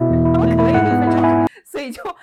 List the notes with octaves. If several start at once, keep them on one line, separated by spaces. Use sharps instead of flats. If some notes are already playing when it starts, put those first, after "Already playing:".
Already playing: B2 E4 E5
E2
E4
A3
E4
G#2 F#5
B3
E4
E4 G#5